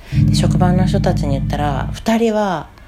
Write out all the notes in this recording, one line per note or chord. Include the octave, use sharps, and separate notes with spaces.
A1 G#2 D3 D#3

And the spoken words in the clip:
で職場の人たちに言ったら2人は